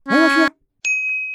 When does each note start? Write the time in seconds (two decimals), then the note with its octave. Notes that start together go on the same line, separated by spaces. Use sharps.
0.09 C#4